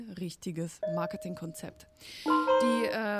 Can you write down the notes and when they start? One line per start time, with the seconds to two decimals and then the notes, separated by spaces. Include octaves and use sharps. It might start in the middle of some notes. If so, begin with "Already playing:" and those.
0.83 D#5
2.26 D#4 B4 C6
2.47 C5 A#5 C6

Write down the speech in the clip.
richtiges Marketingkonzept. Die äh,